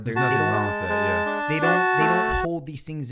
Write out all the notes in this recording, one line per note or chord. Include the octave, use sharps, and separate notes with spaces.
F#4 A5
G#3
G#3
D4
F#4 A5
A3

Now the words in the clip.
there's They're, they nothing wrong with that yeah they don't they don't hold these things